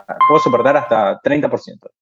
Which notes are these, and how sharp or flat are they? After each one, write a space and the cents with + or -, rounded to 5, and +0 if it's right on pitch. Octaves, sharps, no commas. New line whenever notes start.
C6 +5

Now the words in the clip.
puedo soportar hasta 30%.